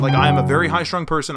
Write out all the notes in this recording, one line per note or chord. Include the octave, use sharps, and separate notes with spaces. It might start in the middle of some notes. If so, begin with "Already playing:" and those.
Already playing: C#3
G5
F#2
F#5